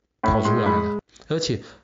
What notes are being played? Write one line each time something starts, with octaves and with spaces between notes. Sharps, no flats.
A2 B5
G#3 C6
G#3 B5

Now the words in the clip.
跑出来了，而且